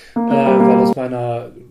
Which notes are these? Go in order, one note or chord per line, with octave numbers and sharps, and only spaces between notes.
A#3
A#3
G3
A#3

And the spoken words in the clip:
äh, weil das meiner